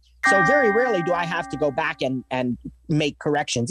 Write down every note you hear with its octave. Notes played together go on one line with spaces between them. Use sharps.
C#4 G5 D6 G6 A#6 C7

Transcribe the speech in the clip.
So very rarely do I have to go back and, and make corrections.